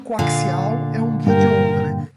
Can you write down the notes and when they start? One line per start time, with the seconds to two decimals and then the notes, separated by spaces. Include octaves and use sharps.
0.19 A#2 D3 F5
1.27 G2 A#4 G5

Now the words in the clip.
coaxial é um guia de onda. Né? O